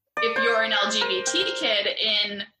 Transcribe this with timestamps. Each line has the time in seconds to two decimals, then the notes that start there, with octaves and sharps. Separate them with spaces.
0.17 D5
0.36 C5
1.01 A#4
1.27 G5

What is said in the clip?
if, you're an LGBT kid in